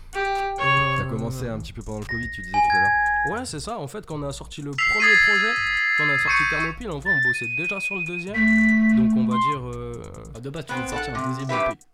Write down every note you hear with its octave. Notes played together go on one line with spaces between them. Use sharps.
G4
C#5
A#6
G#5
G#6
E6 B6 C7 F7
D#6 G#6 A6 B6 C7 D#7
C#6 G6 C#7 D#7
A6
D#7
A3 B6
C6
B3 C4
A4 F#5
C3
F#2 G4 B4 E5